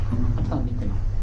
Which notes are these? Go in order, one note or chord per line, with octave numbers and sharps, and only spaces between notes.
E2 A#2 G3 B3